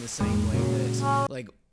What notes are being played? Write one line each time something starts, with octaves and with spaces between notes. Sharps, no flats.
E2 G#2 G#3
A#2 C#3 F#3
C#4